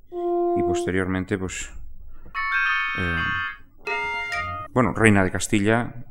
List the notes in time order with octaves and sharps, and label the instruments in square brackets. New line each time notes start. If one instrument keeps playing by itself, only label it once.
[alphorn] F4
[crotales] C#6 E6 A6 A#6 C#7
F6 G6 G#6 D#7 E7
C#6 D#6 A6 C#7 G7
G7
C#6 C7 F#7
[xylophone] G#4 [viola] F5 [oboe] A#5
[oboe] D#5 [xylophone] A#6 D7